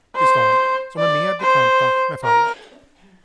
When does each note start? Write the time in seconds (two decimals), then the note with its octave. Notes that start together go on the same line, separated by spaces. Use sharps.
0.15 C5
0.99 D5
1.41 C5
2.24 A#4